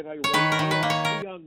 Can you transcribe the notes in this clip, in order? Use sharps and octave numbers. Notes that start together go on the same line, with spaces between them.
C#5
D#3 B4
A#4
D#3
B4
A#3
C#5
A#4